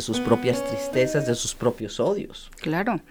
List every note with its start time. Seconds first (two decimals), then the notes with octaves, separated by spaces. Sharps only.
0.14 B3
0.53 C#4
0.93 D#4